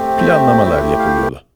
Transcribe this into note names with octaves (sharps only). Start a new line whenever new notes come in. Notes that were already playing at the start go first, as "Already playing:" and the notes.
Already playing: A3 C4 G4
E5 G5
A3 E4 G4 E5 G5
F5
G5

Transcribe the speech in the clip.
planlamalar yapılıyordu.